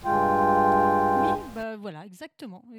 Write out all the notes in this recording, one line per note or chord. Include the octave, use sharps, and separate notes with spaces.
G2 G#3 F4 G5